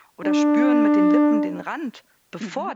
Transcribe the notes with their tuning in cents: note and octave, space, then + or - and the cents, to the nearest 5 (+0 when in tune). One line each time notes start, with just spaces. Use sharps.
D4 +15